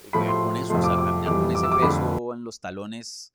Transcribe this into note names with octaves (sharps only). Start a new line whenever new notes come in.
A2 F3 A3 B5
C6
F2 C3 F3 A3 C6
D6
D6
F2 E3 G3 D6
D6
E6
D6
F2 D3 A3 B5